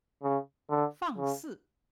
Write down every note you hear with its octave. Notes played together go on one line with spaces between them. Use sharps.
C#3
D3
C#3